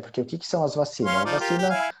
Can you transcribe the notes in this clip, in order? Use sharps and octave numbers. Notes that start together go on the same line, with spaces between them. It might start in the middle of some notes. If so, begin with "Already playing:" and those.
C#4 F5 C6
F3 D#4 D5
F4 G4 A#4
G4
E4 F5 G#5